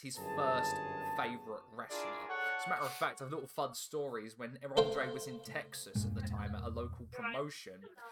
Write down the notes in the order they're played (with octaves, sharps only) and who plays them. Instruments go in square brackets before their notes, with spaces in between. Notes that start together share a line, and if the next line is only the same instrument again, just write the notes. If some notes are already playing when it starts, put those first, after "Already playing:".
[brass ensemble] G1 F#2 B3 G#4 C#5 A5
[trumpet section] D4 E4 F4 G#4 A#4 D5
A4 C#5 F#5
[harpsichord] A4 C5 F5 G5
[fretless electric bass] E1 G2 A#2 G#3